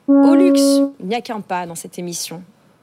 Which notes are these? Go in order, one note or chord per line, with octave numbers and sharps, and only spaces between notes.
C#4